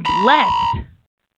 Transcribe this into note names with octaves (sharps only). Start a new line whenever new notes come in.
A#5 B5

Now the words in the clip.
blessed.